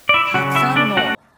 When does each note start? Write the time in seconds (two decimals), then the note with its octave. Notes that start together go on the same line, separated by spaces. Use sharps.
0.09 D5
0.14 E4 E5
0.34 C#3 F#3 C#4 F#4 F#5
0.55 E4 E5
0.76 D4 D5
0.97 A3 C#4 F#4 F#5